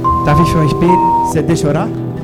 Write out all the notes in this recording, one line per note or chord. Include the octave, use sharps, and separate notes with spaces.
C6
A#5